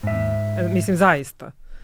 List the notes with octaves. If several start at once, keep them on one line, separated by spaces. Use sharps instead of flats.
G#2 E5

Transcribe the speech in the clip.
Mm. E, Mislim, zaista.